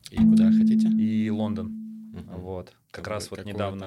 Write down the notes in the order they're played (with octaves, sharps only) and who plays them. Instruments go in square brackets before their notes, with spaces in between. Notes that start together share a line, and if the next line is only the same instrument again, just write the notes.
[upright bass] E3 A3